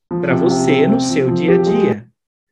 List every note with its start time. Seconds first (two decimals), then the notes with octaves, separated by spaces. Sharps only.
0.11 F3
0.31 C3
0.50 C3
0.69 C4
0.89 C4
1.09 F3
1.28 F3
1.48 G4
1.67 G#3